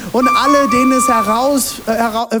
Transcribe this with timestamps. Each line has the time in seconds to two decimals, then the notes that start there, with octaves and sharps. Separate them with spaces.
0.22 D6
0.45 C#6
0.68 D6